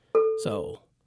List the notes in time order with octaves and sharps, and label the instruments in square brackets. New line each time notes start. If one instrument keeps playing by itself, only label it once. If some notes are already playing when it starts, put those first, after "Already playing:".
[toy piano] A4